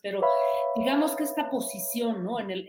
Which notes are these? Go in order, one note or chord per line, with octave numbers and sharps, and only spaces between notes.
B4 C#5 E5 F5 B5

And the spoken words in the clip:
pero digamos que esta posición, ¿no? En el,